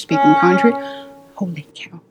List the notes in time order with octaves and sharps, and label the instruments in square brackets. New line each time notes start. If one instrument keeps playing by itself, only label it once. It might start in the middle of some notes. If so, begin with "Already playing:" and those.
[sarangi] C#4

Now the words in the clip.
speaking country. Holy cow.